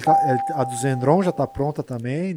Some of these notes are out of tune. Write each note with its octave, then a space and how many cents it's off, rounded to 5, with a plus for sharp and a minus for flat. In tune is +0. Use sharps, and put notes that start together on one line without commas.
G5 +15